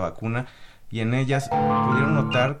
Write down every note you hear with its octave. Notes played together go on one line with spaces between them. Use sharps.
F5
A2 D3 B4 G5 A#5
C6 D6
F6
D#6 D#7 F7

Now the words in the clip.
vacuna y en ellas pudieron notar